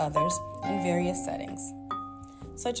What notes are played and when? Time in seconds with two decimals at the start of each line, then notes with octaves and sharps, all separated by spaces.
0.16 D#5 C6
0.62 C#4 F5 G5
1.91 D#6